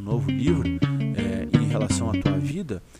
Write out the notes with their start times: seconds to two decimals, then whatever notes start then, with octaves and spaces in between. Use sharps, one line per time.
0.11 C#3
0.28 C4
0.47 E2 C#4
0.65 C#4
0.82 C#3 C#4
1.00 A3
1.18 D2 A#3
1.54 D3 B3
1.70 A#3
1.81 B3
1.90 F#2 C4
2.14 C#4
2.25 C#3 D4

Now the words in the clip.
novo livro, é, em relação à tua vida,